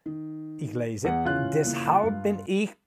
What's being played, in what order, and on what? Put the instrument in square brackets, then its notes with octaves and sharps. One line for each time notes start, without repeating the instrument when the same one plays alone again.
[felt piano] D#3
[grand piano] E2 F#5
[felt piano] C#3 E3 C#4 [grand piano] F4 F#6
[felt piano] C#3 E3 A#3
G2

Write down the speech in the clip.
ich lese, deshalb bin ich